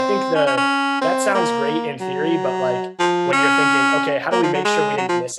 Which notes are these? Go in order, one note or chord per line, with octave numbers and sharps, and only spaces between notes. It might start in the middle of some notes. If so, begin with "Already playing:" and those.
Already playing: C4
C#4
C#4
C#4
C4
A#3
F#3
F3
C#4
A#3
F3
F#3
G#3
F#3
F3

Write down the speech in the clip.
think the that sounds great in theory but like when you're thinking okay how do we make sure we didn't miss